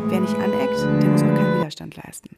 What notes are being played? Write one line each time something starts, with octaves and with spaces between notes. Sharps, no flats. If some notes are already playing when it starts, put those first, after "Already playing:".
Already playing: A2 E3 G#3
B4
D2 D3 F3 G#3
B4